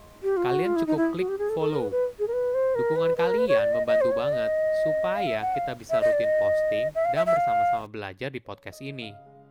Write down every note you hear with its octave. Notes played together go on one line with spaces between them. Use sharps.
G4
F4
F#4
F4
E4
D#4
E4
F#4
G4
G#4
A4
A4
A#4
B4
B4
G#4
A#4
B4
C5
A#4
B4
B4
A#4
B4
C#5
D5
D#5
D#5
C5
C#5
D5
D#5
F5
E5
F#5
F5
E5
D#5
D5
D#5
E5
F5
E5
E5
F5